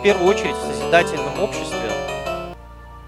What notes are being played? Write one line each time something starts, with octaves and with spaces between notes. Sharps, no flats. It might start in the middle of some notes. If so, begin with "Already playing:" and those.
Already playing: B2
F#3 D5
A3 D5
B3
D2
D3 C#5
G3 C5
C3 B4
C3 C#5
D#3 C#5
F#3 D5
C#3 D5
C#3 D#5
F3 E5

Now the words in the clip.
первую очередь в созидательном обществе